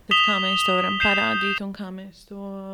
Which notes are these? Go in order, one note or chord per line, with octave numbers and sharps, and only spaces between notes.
D#6 B6 E7 F7 G7
G6 C7 E7 F7